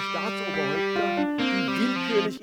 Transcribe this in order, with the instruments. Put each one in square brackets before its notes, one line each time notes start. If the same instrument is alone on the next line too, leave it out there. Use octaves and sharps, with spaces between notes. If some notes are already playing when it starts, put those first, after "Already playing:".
Already playing: [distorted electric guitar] G3
[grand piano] G4
G4
F4
D4
[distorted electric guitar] A#3 [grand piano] C4
[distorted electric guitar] G3
F3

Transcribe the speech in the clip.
Staatsoberhäupter, die willkürlich